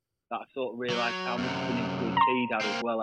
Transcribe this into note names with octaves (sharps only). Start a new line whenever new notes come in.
F#3
F#2 C3
A#5 C6
A#3 C4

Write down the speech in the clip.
that I sort of realised how much of an influence he'd had as well.